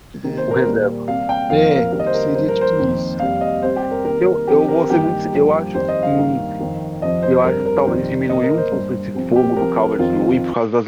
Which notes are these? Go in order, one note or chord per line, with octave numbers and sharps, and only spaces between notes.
C3 D#3 A#3
C5
A#4
A#2 G3 A#3
C3 G3 A#3 F5
G5
F2 F3 A#3 F5
A#4
C3 D#3 G3 A#3 F5
D#5
C5
A#4
G2 F3 A#3 C5
A#4
C5
F2 D#3 A#3
F2 C3 G3 A#3 F5
D#5
C3 G3 C4 C5
G4
A#4
C3 D#3 A#3 A#4
A#4
C3 F3 C4 G4
A#4
G2 D#3 A#3 G4
G2 F3 A#3
F2 D#3 G3 C4 C5
D#5
F5
G2 D#3 A#3
F2 D#3 C4
F2 C3 F3 C4 D#5
C5
G2 G3 C4 A#4
A#4
F2 D#3 G3 C5
A#2 A#3 D#5
A#4
C5
G2 G3 A#3
C3 F3 C4
G4
C3 F3 C4 A#4
A#4
F2 D#3 C4 F4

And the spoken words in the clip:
o reserva. É, seria tipo isso. Eu, eu vou ser muito. Eu acho que. Eu acho que talvez diminuir um pouco esse fogo do Calvert Lewin por causa das